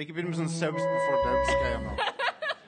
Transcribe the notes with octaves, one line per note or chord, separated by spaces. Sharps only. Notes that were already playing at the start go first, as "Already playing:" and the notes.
E3
C#5 B5
B1
C2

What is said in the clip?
ikke begynn med sånn subs before dubs-greier nå.